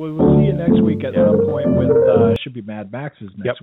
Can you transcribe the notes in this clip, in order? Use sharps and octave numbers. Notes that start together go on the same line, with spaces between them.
D2 D3 F3 A3 D5
G2 F3 A3
G2 F3 A3 C5
A#4
D5
F2 C3 F3 A3 D5
D5
A#4
C5
A2 G3 A#4